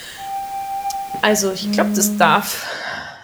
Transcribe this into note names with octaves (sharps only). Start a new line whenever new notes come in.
G5
G#3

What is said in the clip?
Also ich glaube, das darf